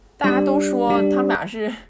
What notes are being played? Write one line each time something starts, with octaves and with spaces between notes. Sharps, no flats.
G3 D4 G4 D5
G3 D4 G4 D5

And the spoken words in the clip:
大家都说他们俩是